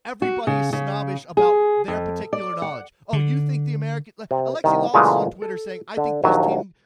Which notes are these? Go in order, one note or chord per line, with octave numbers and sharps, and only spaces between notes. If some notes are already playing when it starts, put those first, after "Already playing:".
F#4
C#3
C#3
G#4
F2
D5
F#5
D3
C3
C2 D#3
A#2 C#3 E3 F#3 G#3 A3
A4
D3
A#1 D#2 F#3